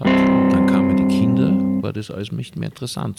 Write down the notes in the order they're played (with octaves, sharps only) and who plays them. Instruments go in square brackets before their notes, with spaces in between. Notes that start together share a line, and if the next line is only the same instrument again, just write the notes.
[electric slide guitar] G2 C4